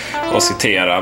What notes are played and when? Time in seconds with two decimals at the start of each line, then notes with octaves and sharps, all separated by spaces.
0.14 D4
0.23 E4
0.32 F4